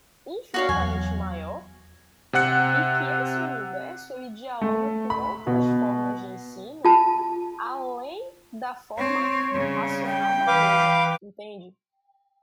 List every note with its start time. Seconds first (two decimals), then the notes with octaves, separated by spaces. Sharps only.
0.54 F#4 C#5 F5
0.69 E2 F#3 G#5
2.33 C3 C4 F#5 F#6 C#7
4.62 A3
5.10 B5
5.47 B2
6.85 F4 A5
8.97 C4 C#5
9.51 C#3 G3
10.05 G5
10.47 E3 B4 F5 D6